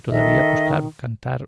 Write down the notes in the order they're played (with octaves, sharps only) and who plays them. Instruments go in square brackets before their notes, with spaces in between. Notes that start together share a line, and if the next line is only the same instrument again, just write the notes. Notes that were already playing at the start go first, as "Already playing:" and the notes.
[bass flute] D#3 [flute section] A4 D#5 E5